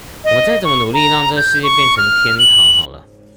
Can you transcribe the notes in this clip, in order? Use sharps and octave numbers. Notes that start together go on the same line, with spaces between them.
D#5
C#6
A#5
G6
C#6
F6
F#7